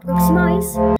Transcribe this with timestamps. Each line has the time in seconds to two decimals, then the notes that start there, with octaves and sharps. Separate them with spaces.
0.03 D2 C#3 F3
0.70 D2 C#3 F3